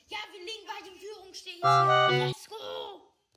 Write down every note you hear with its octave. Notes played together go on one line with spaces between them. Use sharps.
C3 G4 F5 G#5 E6
D#5 F#5
C#3 B3 F#4